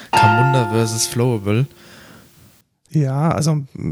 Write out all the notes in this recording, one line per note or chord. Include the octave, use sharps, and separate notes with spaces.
F4 A5 A#5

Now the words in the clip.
Camunda versus Flowable. Ja, also